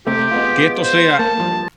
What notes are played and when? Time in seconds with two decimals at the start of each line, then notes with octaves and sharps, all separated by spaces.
0.07 C3 A3 G4
0.31 G#3 B3 F4
0.84 C5
1.19 A#3 A5
1.38 G2 F3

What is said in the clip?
que esto sea